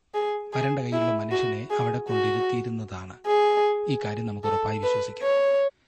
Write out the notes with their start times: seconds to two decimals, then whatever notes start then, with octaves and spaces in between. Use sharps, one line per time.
0.15 G#4
0.53 G#4
0.93 E4
1.31 F#4
1.71 G#4
2.09 F#4
3.27 G#4
4.44 A4
4.83 B4
5.23 C#5